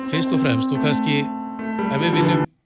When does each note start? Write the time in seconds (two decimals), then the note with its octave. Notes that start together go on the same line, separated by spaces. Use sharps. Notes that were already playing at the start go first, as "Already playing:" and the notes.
Already playing: C4
0.13 C4
0.34 C4
0.75 A3
1.59 A3
1.79 G3
2.00 F3
2.13 D3
2.20 E3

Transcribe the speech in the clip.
Fyrst og fremst og kannski ef við viljum